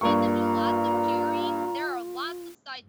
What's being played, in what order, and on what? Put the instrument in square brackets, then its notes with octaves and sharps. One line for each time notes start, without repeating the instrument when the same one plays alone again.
[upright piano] G2 A#3 C#6 [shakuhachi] F4 [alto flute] A#5